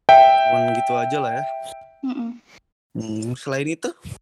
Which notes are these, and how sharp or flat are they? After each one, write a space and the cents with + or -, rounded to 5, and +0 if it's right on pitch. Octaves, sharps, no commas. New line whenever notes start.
E5 -5 G5 +0